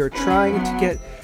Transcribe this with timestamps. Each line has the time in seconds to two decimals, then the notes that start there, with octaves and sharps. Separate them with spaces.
0.13 C#4 B4
0.51 F#3 B3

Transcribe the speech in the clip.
are trying to get